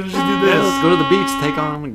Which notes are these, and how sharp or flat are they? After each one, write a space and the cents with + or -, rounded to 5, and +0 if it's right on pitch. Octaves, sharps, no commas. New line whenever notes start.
C#4 -20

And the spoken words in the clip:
Let's just do this. Yeah. Let's go to the beach. Take on.